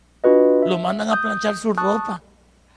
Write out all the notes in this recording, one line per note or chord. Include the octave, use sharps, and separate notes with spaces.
D4 F4 F#4 B4 D#5
E5
D#6 G6
A5 C#6 D#6 F#6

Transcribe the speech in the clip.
Lo mandan a planchar su ropa.